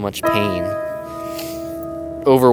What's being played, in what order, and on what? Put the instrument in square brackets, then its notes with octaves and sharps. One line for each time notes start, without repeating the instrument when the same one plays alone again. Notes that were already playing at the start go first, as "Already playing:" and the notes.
[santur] E4 D#5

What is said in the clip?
much pain over